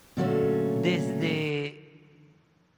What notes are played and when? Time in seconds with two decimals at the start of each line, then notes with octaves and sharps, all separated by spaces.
0.17 A#2 D3 F#3 G3 A3 C#4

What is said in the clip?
desde